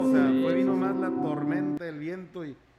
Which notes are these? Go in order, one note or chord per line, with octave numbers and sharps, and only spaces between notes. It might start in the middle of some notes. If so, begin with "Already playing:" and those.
Already playing: C4
G3
C4
F#3
E4
D3
D4